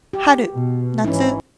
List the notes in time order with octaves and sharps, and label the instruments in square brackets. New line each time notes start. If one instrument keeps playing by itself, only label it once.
[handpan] G4
[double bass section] B2
[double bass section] G#1 E3 [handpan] C#4 D#4 E4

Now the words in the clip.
春、夏、